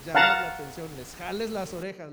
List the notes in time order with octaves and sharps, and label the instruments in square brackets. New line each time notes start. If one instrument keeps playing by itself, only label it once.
[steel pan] F5 F#5 A5 A#5